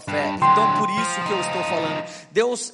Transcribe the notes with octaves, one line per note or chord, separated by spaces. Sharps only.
G2
D3 F#3 G5 C6
F3
F3 D#4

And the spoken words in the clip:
fé. Então, por isso que eu estou falando. Deus,